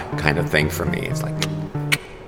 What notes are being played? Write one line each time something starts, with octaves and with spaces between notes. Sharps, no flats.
D3
D3
D3
F2 D#3
F3
C3
D#3
G2
D3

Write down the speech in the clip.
kind of thing for me. It's like,